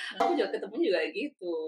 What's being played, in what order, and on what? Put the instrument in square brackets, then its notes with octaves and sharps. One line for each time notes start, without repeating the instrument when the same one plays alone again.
[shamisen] D4 F5 G5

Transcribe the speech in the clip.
Aku juga ketemu juga gitu.